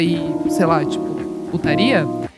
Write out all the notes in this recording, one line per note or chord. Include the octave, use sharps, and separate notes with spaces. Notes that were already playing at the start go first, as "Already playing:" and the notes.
E3 G3 B3 D4 E4
D#4 F4
D#4 F4
E4 F#4
E3 G3 A#3
A#2 F#3 B3 D#4 F4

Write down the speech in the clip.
e, sei lá, tipo, putaria,